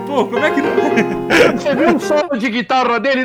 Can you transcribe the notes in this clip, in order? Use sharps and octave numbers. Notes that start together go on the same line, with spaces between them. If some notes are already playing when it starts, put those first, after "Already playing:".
Already playing: A#2 G3 A#3 G5 A#5
G#4 C5
F4 G#4
G4 A#4
F4 G#4
C3 F3 G#3 F4 G#4
G#3 G4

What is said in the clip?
Pô, como é que não... Você viu o solo de guitarra dele?